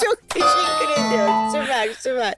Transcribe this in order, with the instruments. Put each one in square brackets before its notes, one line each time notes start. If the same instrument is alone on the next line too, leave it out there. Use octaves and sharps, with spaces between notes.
[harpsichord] F4 [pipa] C5 D5 F#5 [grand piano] D#6
[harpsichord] D4 D#4
[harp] A3 [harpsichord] B4
[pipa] A5 B5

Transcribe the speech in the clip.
Çok teşekkür ediyorum. Süper süper.